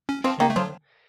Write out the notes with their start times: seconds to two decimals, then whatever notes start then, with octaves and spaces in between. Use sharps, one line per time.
0.09 C#4
0.24 F3 C4
0.40 D#3 A#3
0.50 A3
0.56 F3 F#3